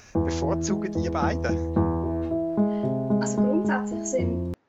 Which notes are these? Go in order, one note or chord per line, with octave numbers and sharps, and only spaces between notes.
E2
E3
G#3
E2
E2
E2
E2
E3
E4
G#3
C3
G#3
G#3
G#3
E4
F2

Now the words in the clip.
bevorzugt ihr beide? Also grundsätzlich sind,